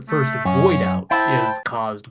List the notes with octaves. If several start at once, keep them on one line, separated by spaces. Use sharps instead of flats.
A3
F#2 C#4 C#5
E4 C5 G5 A5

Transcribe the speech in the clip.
first void out is caused